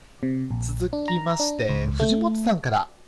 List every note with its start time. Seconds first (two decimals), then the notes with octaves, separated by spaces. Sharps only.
0.23 C3
0.51 A#1
0.93 D4
1.08 A#5
1.40 D4
1.69 C#2
2.00 A3